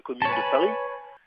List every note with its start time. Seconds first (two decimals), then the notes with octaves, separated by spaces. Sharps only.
0.22 A5
0.25 C#5
0.29 B4
0.32 G#5
0.36 B5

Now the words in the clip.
Commune de Paris,